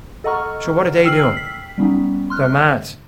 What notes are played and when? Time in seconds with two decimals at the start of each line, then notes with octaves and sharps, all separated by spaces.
0.24 A4 D#5 F#5 A#5 C#6 F6
1.04 G5 E6 F6 C7 F#7
1.37 B6
1.78 G3 B3 C#4 D#4
2.30 C6 F6 F#6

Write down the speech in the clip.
So what are they doing? They're mad.